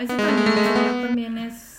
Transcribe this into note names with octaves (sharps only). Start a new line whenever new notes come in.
B3
G#3
A3
G#3
A3
G#3
A3
B3